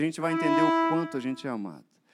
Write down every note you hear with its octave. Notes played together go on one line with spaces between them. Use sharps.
E4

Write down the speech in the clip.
gente vai entender o quanto a gente é amado.